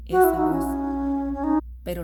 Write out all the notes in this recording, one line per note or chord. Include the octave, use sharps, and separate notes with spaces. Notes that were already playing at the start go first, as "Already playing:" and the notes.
F#4
E4
D#4
C#4
C#4
D#4